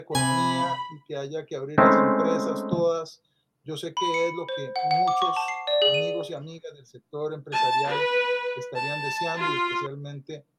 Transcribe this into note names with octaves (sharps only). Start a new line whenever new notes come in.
C3 G#5 B5
G#3 A3 C4 C#4 D#4 E4
B5
C#7
C5
F#5
F#5
D6
C#6
A5
C7
D5
G#4
D#7
A5
B4
A5
F4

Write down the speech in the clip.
economía y que haya que abrir las empresas todas. Yo sé que es lo que muchos amigos y amigas del sector empresarial estarían deseando y especialmente